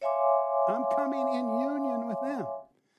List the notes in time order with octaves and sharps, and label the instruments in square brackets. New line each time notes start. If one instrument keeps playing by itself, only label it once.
[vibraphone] C#5 E5 F5 G#5 C6 D6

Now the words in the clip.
I'm coming in union with them.